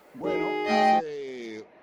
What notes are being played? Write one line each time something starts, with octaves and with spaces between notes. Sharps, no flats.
D#4 F#4 G#4 A#4
A3 D#5 G5